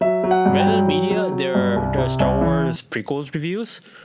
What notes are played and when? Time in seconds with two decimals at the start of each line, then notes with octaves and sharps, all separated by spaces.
0.01 F#3 E5
0.24 F#3
0.31 F#5
0.46 G2
0.60 G5
0.67 F#3
0.88 F#3
1.11 F#3
1.32 F#3
1.55 G2
1.76 C2
1.98 C3
2.20 C2
2.41 E3